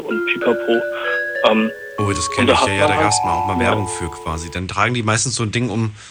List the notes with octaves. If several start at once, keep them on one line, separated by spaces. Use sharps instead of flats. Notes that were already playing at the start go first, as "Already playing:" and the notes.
F4 F6
D5 F#6
D5 F#6
B4 G#6
C#5 A6
G#4
D4 C#6
G#4
D5 A5
F#5
D5
G#5
A5
F4 B5
F4
A4
A4